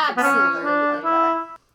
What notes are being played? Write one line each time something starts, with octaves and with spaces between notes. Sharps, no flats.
B3
C#4
D4
E4